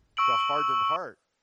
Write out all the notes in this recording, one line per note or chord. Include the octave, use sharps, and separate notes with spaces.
C#6 E6 D7 F#7